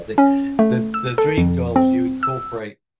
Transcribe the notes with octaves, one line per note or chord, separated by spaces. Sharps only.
C#4
A3
E6
A4
F2
C4
E6